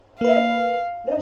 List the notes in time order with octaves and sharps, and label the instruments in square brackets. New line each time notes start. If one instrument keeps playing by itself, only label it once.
[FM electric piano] A#3 B4 [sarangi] F5